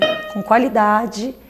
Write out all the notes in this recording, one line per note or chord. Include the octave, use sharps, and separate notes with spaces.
D#5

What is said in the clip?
É, com qualidade.